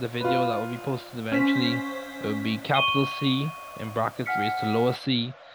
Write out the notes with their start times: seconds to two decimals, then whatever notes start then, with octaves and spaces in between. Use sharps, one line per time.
0.21 F4 B4
1.32 C#4 C5 B6
2.74 C#6 D#7 G7
4.26 F#5 G#5 F6 B6 C#7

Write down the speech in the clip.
the video that will be posted eventually, it will be capital C in brackets raised to lower c,